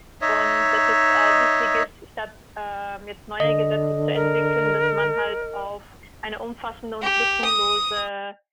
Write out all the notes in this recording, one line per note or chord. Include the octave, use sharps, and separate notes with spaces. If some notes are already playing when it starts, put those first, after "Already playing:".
D#4 C#5 D#5 E5
D3 D#5
A#4
G4
D#6